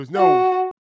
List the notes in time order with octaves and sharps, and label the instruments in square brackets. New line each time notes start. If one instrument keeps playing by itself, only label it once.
[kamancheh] F#4